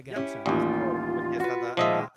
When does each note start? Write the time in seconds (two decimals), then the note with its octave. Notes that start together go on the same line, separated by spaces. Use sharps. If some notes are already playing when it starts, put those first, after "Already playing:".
0.16 C#4 E4 G4
0.46 A1 D#2 G3 F4
1.40 F#4 B4
1.77 A#2 D#3 F3 G#3 D#5 E5